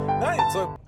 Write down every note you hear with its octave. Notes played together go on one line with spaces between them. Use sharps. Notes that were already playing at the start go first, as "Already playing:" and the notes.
Already playing: G1 G2 D3
G5
A5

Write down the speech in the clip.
何それ、